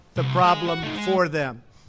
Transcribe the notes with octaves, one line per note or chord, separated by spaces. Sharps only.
C2
G#4 D#5
F#4
A3 D#4
G#3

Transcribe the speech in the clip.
the problem for them.